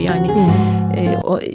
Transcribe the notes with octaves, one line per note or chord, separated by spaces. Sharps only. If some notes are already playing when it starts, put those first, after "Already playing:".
Already playing: D#2 C#3
F#4
G#4
G#2 F3 F#4
F4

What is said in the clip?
Yani hı hı. E, o,